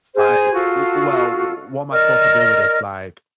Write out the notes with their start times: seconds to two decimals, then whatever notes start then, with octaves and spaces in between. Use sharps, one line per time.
0.15 G#4 C5
0.53 F4 F#4 A4
1.92 A#4 D5 D#5 F6